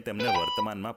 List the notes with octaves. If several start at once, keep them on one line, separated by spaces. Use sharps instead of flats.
B4
G5
B5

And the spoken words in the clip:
તેમને વર્તમાનમાં